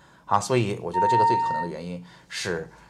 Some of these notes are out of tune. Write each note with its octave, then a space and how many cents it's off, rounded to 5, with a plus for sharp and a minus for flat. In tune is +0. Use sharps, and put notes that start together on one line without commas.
A#5 -20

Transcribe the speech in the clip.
啊。所以我觉得这个最可能的原因是。